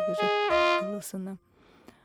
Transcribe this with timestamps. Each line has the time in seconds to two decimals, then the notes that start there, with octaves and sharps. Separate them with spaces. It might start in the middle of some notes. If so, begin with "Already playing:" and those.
Already playing: D#5
0.19 G#4
0.49 F4 D#5